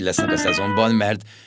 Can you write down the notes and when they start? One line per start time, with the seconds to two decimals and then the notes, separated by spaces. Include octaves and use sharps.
0.19 E4
0.28 D#4
0.38 D4
0.48 D#5
0.58 B4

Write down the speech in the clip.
lesznek a szezonban, mert